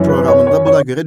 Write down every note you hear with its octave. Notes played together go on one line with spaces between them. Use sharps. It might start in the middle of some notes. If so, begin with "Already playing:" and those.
Already playing: F#2 E3
B4
C#5
C#5
C#5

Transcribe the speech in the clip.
programında buna göre